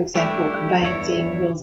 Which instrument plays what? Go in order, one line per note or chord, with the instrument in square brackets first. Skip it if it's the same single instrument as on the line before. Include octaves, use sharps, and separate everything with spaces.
[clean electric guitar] G3 A3 D4 E4 F#4 G4
E2 G2 E4 C#5